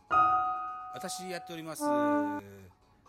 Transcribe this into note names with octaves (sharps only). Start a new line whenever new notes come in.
F#5 D#6 F6
D4